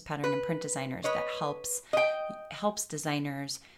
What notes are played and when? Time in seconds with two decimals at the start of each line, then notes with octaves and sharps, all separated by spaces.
0.24 B4
1.04 B4 C#5 D#5
1.93 D#5 G5